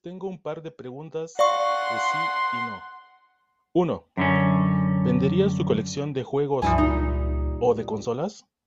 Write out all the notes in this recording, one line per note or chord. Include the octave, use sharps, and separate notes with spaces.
D5 F5 F#5 C6 C#6
F#2 D3 C#4
C#2 G2 F3 E4 F#4 G#5
A#2 G3 D#4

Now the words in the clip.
tengo un par de preguntas de sí y no. Uno, ¿venderían su colección de juegos o de consolas?